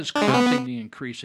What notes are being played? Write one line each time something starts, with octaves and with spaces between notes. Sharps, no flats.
D4
G#3
C3
B3